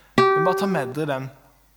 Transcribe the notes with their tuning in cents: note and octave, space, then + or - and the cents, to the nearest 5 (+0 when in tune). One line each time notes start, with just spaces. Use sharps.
G4 -20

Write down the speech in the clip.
Men bare ta med dere den